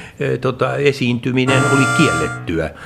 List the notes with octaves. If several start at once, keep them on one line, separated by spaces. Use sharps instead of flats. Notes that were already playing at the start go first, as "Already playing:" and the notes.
B1 D5 F5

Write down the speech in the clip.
tota, esiintyminen oli kiellettyä.